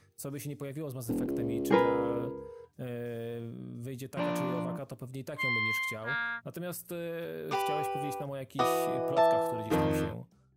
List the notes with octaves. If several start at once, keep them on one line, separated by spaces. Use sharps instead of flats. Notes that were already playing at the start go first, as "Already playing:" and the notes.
E1
C#2
G#4 A#4 B4
F3 D4 D5
C6
A#3
G4 B4 D6
E3 F#4 B4 D#5 D6
E5 A5
F2 D#3 F3